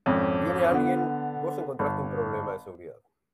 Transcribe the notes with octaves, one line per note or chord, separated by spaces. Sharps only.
G#1 F2 C#4
D3 B3
G1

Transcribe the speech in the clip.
Viene alguien, vos encontraste un problema de seguridad,